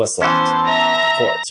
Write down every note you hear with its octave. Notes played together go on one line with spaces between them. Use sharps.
E3 B3 C#4 C5 A5
E5 A#5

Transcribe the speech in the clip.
what's left? The chords,